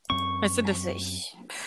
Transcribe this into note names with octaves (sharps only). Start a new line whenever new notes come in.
F#2 C4 C#6